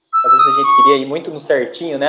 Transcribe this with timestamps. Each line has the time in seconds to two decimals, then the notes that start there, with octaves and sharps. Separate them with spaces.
0.13 E6
0.29 E6
0.39 D#6
0.64 C#6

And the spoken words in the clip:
Às vezes a gente queria ir muito no certinho, né?